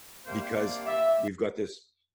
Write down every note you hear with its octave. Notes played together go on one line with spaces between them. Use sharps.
C3 G3 A#3 D4 C5
D5
E5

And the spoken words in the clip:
because we've got this